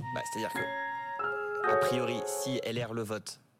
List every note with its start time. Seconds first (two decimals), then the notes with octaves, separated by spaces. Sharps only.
0.02 A#5
0.54 C#4 G#6 C7
1.19 G#4 E6 F6
1.64 F#4 A4 C#5 D#6 G6 A#6
1.88 C5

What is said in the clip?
Bah, C'est-à-dire que, a priori, si LR le vote,